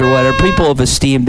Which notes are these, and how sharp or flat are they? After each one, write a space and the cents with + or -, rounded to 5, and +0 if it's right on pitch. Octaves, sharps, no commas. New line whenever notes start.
C#5 -45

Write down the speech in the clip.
or whatever. People of esteemed